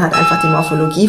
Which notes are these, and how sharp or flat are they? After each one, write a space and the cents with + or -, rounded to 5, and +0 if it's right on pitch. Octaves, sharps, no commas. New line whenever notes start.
G#5 -5 E6 +15